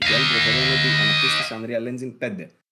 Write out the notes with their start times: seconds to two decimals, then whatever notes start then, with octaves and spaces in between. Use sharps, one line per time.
0.02 D#5 F5